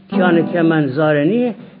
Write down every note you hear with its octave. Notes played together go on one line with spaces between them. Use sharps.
G3 G#3 B3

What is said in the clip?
kâne kemen zareni